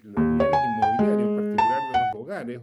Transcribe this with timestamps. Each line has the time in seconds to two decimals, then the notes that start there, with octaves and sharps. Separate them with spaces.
0.17 D#2
0.40 C#5
0.53 G#5
0.82 G5
0.99 G#3
1.58 A5
1.94 F#5